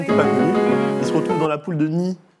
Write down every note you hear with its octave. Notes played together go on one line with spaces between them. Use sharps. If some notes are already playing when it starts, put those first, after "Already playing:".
A2 G#3 C#4 G#4
F#4
F3 B3 F#4
G#3 G#4
C#3 F#3 C#4
F3 G#3 B3
F3 A4